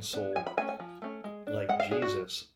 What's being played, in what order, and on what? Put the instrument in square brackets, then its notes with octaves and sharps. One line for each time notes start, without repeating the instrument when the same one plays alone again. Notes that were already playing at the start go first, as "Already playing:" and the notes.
[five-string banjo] B3 D4
F3 G#5
B5
A3 G#5
C#4
G#5
F3
A3 C#4
G#3
D4
G#3 F#5
F5
D4 G#4
F#4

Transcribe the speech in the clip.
soul like jesus